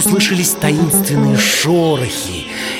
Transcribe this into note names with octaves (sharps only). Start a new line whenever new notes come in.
G#3
G3
F#3
G3
A3
G#3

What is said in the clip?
слышались таинственные шорохи